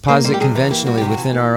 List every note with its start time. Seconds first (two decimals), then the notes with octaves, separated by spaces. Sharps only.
0.08 A#3 C5
0.24 G3 C5
0.34 G4
0.40 C3 G#4
0.55 E3
0.71 A#3 G4
0.86 G3 F#4
0.98 C3 G4
1.08 F#4
1.18 E3
1.32 A#3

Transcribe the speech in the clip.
posit conventionally within our